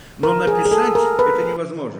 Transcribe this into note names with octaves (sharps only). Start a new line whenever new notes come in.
A#4
G#4
G#4
A4
A#4
B4